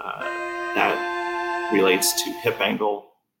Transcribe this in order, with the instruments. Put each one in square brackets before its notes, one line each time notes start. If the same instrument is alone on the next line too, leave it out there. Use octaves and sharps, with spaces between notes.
[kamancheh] F4 D#5 [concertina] C5
[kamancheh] F4 A5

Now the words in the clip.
uh, that relates to hip angle,